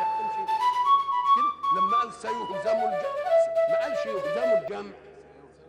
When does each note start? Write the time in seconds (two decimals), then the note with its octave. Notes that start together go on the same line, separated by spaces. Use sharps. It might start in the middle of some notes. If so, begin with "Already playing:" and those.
Already playing: A5
0.47 A5
0.60 B5
0.73 B5
0.85 C#6
0.98 C#6
1.12 B5
1.24 C#6
1.37 D6
1.63 C#6
1.75 C#6
1.88 D6
2.27 B5
2.52 D5
2.65 E5
2.78 F#5
2.91 D5
3.03 C#5
3.16 D5
3.25 F#5
3.30 E5
3.55 E5
3.68 E5
3.81 E5
3.94 D5
4.06 C#5
4.16 C#5
4.23 D5
4.41 E5